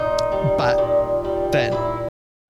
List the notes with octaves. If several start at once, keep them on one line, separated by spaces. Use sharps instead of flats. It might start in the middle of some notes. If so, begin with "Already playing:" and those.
Already playing: A#2 D#4
G3
A#2
G3
A#2 E4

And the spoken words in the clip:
but then